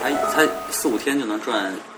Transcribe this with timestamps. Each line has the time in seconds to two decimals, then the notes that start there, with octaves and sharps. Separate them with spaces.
0.05 F#5
0.14 E5
0.24 D#6